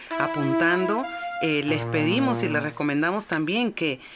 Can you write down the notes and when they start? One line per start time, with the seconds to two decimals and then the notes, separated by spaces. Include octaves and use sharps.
0.11 E4
1.03 F5
1.68 A#2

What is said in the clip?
apuntando. Eh, les pedimos y les recomendamos también que